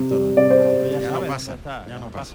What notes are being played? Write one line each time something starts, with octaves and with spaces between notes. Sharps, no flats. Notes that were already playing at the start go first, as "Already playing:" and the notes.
Already playing: C3
G3
C3 D5
C5